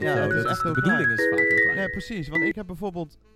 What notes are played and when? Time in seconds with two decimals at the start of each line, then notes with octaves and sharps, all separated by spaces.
0.02 F#4 A#6
0.05 C#5
0.17 G#6
0.31 F#6
0.46 E6
0.60 E6
0.75 F#6
0.89 G#6
1.04 G#6
1.18 E4 G#4 B4 A#6
1.38 B6
1.51 B6
1.58 A#6
2.35 E4 B6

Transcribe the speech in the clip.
Ja, of zo. het is dat echt de heel bedoeling klein. is vaak heel klein. Nee, precies. Want ik heb bijvoorbeeld.